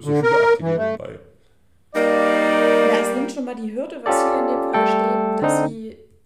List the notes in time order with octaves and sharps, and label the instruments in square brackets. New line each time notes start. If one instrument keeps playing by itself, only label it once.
[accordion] D3
A#4
E3
A3
[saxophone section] G3 A#3 [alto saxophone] D#4 [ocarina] A#4 [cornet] D5
[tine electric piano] C#4 F4 G4 A4 D5
G3 A3 A4 G5
D3 C4 D4 D#4